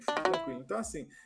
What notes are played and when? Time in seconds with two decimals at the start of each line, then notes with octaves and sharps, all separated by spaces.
0.08 D4
0.17 D#3
0.25 F#3
0.34 E4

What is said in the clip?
fique tranquilo. Então, assim,